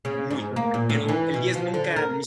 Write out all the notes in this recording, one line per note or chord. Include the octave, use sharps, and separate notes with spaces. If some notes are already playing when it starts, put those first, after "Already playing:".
C#3
G#2
A#3
A#2
A2
E3
B2
F3
D3
A#4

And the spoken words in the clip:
muy. Pero el 10 nunca, mis